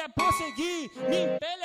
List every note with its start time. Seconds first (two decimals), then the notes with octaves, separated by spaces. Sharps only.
0.19 C#6 B6
0.95 D#3 F#3 C4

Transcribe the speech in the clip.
a prosseguir, me impele